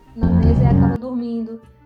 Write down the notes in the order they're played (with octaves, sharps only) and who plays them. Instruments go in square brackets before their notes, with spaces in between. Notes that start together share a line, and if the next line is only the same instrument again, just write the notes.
[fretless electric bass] F2
D2
C2
F#2